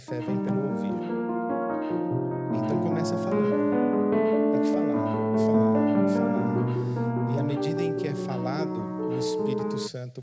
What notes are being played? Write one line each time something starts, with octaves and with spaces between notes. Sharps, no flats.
D#4
G3
G3
A#3
F3
A#3
F4
C#4
D#4
F3
C3
D#4
A2
F3
C#4
C#4
G#3
D4
B3
G#3
A3
D4
D4
D4
A2
A3
A3
A2
D4
G3
A#3
B2
B2
B2
A#3
B2
D4
G4
G4
F#3
F#3
D#4
F#3
D#4
A4
A4
G#3
G#3